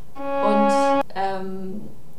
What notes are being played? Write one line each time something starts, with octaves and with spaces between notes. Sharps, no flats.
C#4